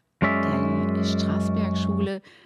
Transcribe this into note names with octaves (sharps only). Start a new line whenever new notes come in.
F#2 G#3 C#4 D5 E5